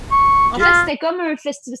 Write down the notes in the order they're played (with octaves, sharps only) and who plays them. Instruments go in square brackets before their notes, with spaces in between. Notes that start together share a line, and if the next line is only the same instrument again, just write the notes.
[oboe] C#6
F4